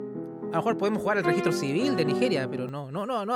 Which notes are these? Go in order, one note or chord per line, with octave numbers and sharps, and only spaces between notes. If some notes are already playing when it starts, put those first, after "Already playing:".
Already playing: C3 G#3
E3
G#3
E3
G#3
B3 F4
G3
B2 F#4
G3
B2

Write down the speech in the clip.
A lo mejor podemos jugar el registro civil de Nigeria, pero no, no, no, no